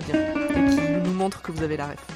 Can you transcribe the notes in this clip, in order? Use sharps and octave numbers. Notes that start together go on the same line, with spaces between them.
D#4
D4
D4
C#4
D4